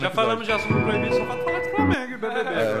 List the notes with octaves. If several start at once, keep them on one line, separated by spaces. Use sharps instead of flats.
D7
B2
E7
B4
B6
F#2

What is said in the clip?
Já falamos de assunto proibido, só falta falar de Flamengo e BBB É.